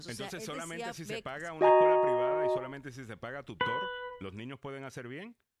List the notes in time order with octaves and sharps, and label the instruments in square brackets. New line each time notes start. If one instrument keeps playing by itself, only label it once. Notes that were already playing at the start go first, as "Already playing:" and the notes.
[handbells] F#4 D#5 G#5 A#5
[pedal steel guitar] B4